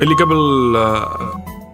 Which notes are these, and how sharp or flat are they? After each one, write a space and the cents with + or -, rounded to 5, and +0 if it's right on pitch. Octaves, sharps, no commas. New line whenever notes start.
C#6 -30